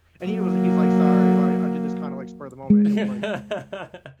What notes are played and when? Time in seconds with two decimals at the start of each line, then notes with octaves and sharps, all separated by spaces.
0.24 F#3 A#3
2.70 G#3